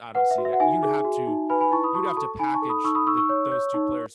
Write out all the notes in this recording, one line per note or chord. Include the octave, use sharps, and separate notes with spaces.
B4 F#5
E5
F#4
E5
F#5
D#4 E5 G#5
G#4
F#4
D#4
B4 G#5 B5
G#5 B5
E4 A5 C#6
B5 D#6
F#4 A5 C#6
B5 D#6
A4 A5 C#6
D#4 G#5 B5
A5 C#6
A4
B5 D#6
D#4 C#6 E6
B5 D#6
D#4 C#6 E6
C#6 E6
C#5
C#5
D#4